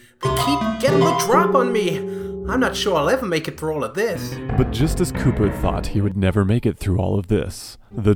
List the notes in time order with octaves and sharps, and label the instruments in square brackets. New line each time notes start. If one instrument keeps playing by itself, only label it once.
[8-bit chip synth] C3 C6
F5 B5 D#6
A3
C3 E3 G4
F5 B5 C6
[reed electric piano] F#3 F4 G4 G#4
[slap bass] B2
C3
G1
A2
F#1
C3
B1
C#2
B1
G#1
G2
G2